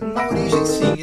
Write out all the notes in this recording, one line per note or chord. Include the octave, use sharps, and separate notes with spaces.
A3
E5 F#5 B5 E6 A#6 D7
D#2 G#2 E3 G3 A#3
D#3 D#4 A4 D#5 C6 C#6
C4 D#4 A4
G2 D#3 F3 G#3 A3 D4